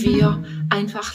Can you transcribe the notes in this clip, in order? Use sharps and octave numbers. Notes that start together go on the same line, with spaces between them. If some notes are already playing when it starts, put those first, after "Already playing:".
B3
C#4
D#3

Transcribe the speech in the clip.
wir einfach